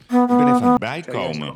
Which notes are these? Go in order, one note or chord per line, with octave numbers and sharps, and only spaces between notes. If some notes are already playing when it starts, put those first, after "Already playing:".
B3
B3
B3